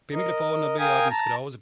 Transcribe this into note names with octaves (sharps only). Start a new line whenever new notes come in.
A#4 D#5
A#4 F5 G5 G#5 D#6 G#6
A5 A#5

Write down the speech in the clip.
Pie mikrofona bija Arnis Krause,